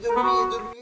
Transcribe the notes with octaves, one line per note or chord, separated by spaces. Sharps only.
A#4
B3
F#4